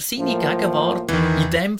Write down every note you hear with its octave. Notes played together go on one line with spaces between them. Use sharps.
A2 F3 A#3
E2 D#3 E3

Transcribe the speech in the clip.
seine Gegenwart in dem